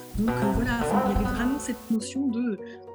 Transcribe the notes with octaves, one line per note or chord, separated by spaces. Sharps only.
A2
B2
C3
C3
C3
D3
C4
B3
C4
B3
A3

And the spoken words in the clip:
Donc euh, voilà, il y avait vraiment cette notion de,